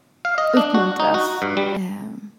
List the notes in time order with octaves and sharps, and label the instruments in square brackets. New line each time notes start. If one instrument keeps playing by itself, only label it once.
[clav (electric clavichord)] F5
D#5
D4
F#4
D#4
F#4
G2
G3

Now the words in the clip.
uppmuntras eh,